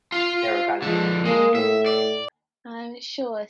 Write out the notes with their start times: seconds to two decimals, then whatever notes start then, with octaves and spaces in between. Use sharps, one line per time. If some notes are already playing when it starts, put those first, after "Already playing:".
0.12 F4 F5
0.82 D3 F3 G#3
1.25 G#3 A#3
1.55 A2 E5
1.86 D5